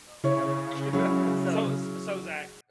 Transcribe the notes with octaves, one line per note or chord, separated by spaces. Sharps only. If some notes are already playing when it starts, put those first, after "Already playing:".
C#3 E4 C#5
F#3 G#3 C#4 E4